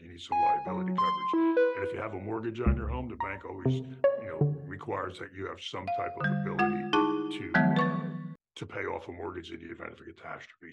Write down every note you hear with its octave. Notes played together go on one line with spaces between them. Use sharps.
G#5
F#3
C6
C6
E4
B4
C#2
A#5
C3
C#5
D3
F5
D3 G3
G#3 F4 F#5
D#4 E4 G#4 A5
D#3 F3 F#3 G#3 B3
B4 C#6 A6